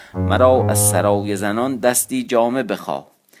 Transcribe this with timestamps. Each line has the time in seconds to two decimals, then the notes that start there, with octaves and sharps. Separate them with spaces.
0.15 F#2
0.53 G#2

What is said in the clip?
مرا از سرای زنان دستی جامه بخواه.